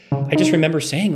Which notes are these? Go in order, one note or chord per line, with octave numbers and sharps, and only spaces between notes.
C#3
D#4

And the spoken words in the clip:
I just remember saying,